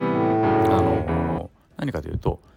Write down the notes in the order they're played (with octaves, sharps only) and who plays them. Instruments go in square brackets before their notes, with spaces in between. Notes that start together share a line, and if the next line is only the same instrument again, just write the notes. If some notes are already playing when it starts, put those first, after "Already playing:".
Already playing: [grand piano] C3 E3 G3 B3
[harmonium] A2
[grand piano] G1 F#2 C#3
E2 C#3 E3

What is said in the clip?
あのー、何かというと